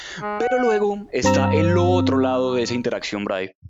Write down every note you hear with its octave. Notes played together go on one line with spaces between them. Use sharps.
G#3
F#5
G2 C4 A#5 E6